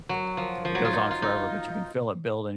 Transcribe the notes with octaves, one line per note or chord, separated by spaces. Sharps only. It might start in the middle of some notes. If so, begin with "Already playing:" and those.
F#3
F3
F3
F#3
F4
D#4
F4
D#4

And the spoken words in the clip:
it goes on forever, but you can feel it building.